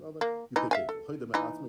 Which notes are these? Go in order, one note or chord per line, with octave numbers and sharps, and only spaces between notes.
A#3
E3 D#4
E5 F5 G#5
A4
E3 D#4